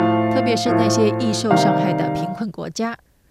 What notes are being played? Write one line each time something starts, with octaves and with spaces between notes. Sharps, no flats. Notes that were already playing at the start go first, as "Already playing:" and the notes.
Already playing: A2 F3 A3 F5
A2 F3 A3
C3 D#3 G3 F5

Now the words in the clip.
特别是那些易受伤害的贫困国家。